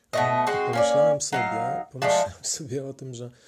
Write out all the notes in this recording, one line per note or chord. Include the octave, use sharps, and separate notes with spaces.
B2 A3 D#5
G#3 C4 F#4
A#3 C#4 D5
F#3 D#4 F5
F3 G#3 A3 D4